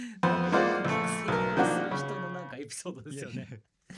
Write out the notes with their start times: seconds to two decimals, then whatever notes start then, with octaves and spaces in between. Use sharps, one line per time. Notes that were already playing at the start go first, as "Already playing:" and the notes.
0.23 F2 B3 C5
0.52 G#3 A#3 F4 C5 D5 F#5
0.85 A#1 A3
1.28 B1 A#4
1.56 D#3 F3 A#3 D4 F#4
1.91 C#3